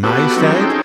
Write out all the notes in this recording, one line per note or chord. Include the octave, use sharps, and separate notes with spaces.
B3 F#4 G4 A4 B4
F#3 C4 C#4 D#4 E4 G4
C#4 D#4 G#4 A4 C5 G5